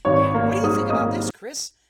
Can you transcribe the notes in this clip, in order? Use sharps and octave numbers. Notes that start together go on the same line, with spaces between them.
G#1 C#5 C#6
A#3
G#2 D#6
A#3 D#5 D#6